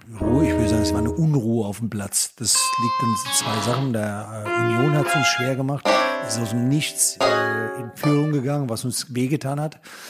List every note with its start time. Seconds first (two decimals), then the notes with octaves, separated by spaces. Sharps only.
0.21 E2 D#4
2.55 C5
3.26 C#4
3.42 C#3 E3
4.45 F4
5.05 F5 G#5
5.85 C4 D4 E4 G4 C#5
7.21 C#4 F#4 G#4 C5 D#5
8.03 D5